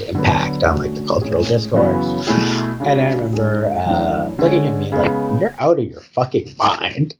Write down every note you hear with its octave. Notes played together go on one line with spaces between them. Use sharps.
D3 F#3 B3
D2 D3 A3 C#4 F#4
A2 G#3 C#4 G#4
F#2 C#3 E3 B3 F#4
B2 A3 E4 G#4
C#3 G#3 D4 F#4
G#2 G#3 D4 G#4
F#2 E3 A3 D4
D3 G#3 C#4
C#3 G#3 B3